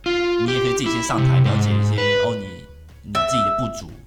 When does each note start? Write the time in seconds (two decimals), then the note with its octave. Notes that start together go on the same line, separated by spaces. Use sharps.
0.06 F4
0.48 G4
0.86 E4
1.18 C3
1.45 G#2
1.98 B4
3.15 E5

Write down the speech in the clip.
你也可以自己先上台了解一些哦，你你自己的不足，